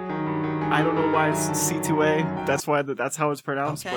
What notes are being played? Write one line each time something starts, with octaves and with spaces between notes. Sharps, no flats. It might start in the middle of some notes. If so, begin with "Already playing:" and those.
Already playing: F#3 G#4
D#3
G2
D#3
G2 G#4
D#3 A4
G2 A#4
D#3 E5
F#3 G#5
D3 A5
F#3 A5
F#2 A#5
F#3 A#5
F#2 G#5
F#3 G5